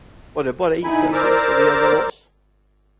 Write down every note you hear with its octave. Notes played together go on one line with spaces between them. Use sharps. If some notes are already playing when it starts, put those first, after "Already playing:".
D3 D#4 E4 G#5 B5
A#4 C5 D5 A#5 D6 E6